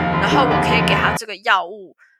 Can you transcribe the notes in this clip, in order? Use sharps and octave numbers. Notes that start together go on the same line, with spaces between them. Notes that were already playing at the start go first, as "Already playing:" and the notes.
Already playing: F1 D#2 F5
F1
D3
D#2
F1
F1